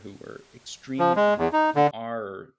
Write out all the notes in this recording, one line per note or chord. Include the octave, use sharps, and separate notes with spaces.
F3
G#3
E2
D#4
D3